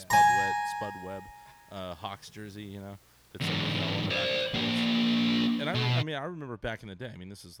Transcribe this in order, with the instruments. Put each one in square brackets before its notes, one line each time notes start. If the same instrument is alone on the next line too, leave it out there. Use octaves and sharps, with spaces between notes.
[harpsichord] G#5 A#5
[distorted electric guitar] E2 G#2
C5 D5
A#3 D4
B2